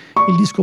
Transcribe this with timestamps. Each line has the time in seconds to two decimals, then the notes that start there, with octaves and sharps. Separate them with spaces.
0.17 C#6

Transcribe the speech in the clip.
il disco